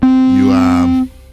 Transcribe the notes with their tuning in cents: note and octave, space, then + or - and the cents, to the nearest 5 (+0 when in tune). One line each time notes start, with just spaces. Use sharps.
C4 -15